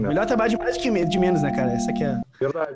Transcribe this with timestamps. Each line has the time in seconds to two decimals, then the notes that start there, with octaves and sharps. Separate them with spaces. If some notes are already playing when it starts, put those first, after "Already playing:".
0.07 F5
0.12 F4 E5
0.57 F4
1.03 G3 F5
1.13 G5
1.22 F5
1.48 A#3
1.93 G3